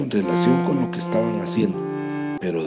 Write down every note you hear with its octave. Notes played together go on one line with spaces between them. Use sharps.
F3
F3
D3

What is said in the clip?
en relación con lo que estaban haciendo, pero